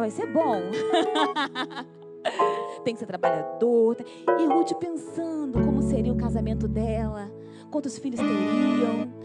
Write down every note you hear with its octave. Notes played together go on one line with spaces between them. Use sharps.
E4
A4
G6
A4
F#5
G#4
C#6
G#4 A#4 D5 F5 A5 C6
B4 C5 E5 G5 G#5 C#6
F4 A#4 B4 C#5 D5 F5
A#4 G5 C#6
C#2 F#3 A3
G#3 D4 D#5